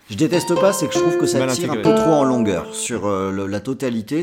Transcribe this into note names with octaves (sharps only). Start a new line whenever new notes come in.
A#5
C5
F4
A3